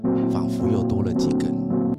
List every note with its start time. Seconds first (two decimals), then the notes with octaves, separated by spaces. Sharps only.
0.03 A#2 F#3 C4
0.59 A#2 F#3 C4
1.15 A#2 F#3 C4
1.70 A#2 F#3 C4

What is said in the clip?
仿佛又多了几根。